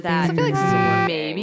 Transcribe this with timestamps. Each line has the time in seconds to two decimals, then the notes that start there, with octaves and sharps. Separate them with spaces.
0.09 F3
0.24 E3
0.39 D3
0.53 C#3 G4
0.69 A#2
0.85 A2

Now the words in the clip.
that I feel like maybe